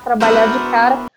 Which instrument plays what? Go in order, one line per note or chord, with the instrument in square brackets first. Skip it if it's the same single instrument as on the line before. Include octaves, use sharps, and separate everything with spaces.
[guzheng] B3 D4 E4 F#4 A#4 C5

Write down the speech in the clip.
trabalhar de cara